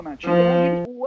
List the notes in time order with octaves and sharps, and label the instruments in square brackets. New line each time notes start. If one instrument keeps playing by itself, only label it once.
[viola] F3